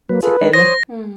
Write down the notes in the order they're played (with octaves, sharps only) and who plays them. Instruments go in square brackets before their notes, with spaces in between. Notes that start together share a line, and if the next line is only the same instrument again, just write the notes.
[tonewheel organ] F#3 B4 [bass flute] A#3
[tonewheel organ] F4 G#4 A4 [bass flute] B4
[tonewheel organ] G#3 D4 D#4
[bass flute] C5 [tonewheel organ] C#5 D#6 [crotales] A#6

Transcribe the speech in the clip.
til alle, mm.